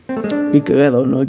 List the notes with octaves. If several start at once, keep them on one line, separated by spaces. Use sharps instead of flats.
C4
A3
G#3
D4